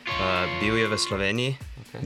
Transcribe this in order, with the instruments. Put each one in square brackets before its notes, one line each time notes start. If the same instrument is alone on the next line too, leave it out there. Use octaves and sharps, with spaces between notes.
[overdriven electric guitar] F4 C#5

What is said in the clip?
Uh, bil je v Sloveniji, okay.